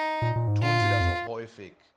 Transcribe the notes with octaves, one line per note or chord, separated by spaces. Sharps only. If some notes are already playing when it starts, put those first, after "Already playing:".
Already playing: D#4
A#2
A#2
G#2
A#2 F4
G#2
F2